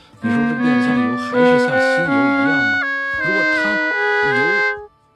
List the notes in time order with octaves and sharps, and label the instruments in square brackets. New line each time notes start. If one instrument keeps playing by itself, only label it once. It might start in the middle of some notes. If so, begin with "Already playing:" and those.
[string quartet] A#3 [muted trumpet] C5
[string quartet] B3 [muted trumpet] C#5
[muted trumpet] D5
[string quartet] B3 [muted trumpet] F#5
[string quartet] C4 [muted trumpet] F#5
[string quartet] C#4 [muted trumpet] F5
[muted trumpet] F#5
C#5
[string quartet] D#4 [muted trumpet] C5
[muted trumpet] B4
[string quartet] G#4
[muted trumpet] C5